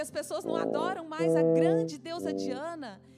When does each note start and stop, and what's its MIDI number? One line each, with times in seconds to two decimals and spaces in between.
0.44 0.91 33
1.20 1.85 52
2.18 2.56 43